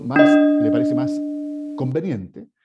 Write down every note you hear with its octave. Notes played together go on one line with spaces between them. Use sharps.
D4 D#5